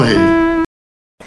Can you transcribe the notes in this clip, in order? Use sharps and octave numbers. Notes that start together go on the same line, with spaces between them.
E4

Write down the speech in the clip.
rei.